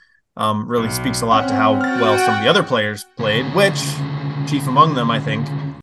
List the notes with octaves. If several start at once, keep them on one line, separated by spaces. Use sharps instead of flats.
B1
C4 C#4 F#5
F#4 F#5 G5 F6 A6
D2 C#3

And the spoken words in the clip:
um, really speaks a lot to how well some of the other players played, which chief among them, I think,